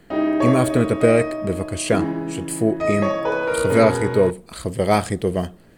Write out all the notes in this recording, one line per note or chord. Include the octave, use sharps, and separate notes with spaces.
C#3 G#3 C#4 D#4 E4 G4
C#5
D#5
D#5
C#3 E3 G#3 C#4
D#5
C#5
B4
A#4
B2 G#3 C#4 G#4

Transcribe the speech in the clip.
אם אהבתם את הפרק, בבקשה, שתפו עם החבר הכי טוב, החברה הכי טובה.